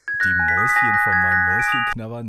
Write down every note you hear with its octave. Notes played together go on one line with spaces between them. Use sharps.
G#6
F#6 A#6
G#5
B6
D#6
B6
G#5 A#6
F#6 A#6
G#5 G#6
F#6 A#6
G#5
D7
D#6 F7